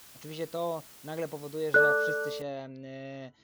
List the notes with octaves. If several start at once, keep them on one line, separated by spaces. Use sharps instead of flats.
A4 D5 F#6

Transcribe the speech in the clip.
Oczywiście to nagle powoduje, że wszyscy się